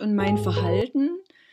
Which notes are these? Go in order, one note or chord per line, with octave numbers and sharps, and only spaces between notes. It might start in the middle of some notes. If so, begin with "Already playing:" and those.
G#2 G#4
B4